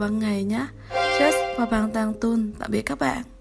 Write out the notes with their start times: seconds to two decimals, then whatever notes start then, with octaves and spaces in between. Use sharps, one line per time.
0.92 G4 C5 F5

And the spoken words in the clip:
ban ngày nhé. Just và bằng tàng tun Tạm biệt các bạn.